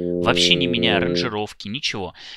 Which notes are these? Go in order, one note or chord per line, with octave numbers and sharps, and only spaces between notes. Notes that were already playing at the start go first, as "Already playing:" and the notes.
Already playing: F2
F2